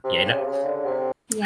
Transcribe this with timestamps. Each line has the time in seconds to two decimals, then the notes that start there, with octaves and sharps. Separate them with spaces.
0.04 C3
0.24 C#3
0.38 C3
0.44 C#3
0.64 D3
0.84 C3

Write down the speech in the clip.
Vậy đó. Dạ.